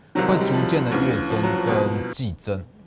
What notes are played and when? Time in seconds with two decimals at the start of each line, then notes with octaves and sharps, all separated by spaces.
0.15 C2 C3 D#3 F#3
0.28 G#3
0.41 G3
0.53 F3
0.92 D2 C#3 E3
1.30 F3
1.43 F#3
1.57 F3
1.67 C2 B2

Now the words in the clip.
会逐渐的月增跟季增，